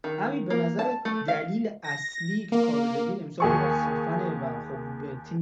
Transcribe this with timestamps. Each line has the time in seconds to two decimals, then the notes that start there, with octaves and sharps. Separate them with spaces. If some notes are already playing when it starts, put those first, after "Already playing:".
0.04 D#3
0.50 A#3
0.79 A5
1.05 A3
1.28 F5
1.84 A#6
2.52 A#3
3.40 D#2 G#4 C#6